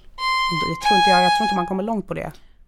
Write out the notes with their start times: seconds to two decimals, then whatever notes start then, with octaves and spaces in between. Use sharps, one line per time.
0.20 C6
0.82 G#5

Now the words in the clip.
jag, tror inte jag, jag tror inte man kommer långt på det.